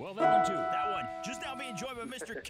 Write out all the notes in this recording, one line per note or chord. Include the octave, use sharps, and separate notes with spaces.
E4 E5 F#5